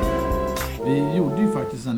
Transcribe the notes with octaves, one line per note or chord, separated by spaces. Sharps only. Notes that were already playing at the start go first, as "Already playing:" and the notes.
Already playing: F#2 C#3 F#3 C5
A2 F#3 A#4
A4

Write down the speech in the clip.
Vi gjorde ju faktiskt en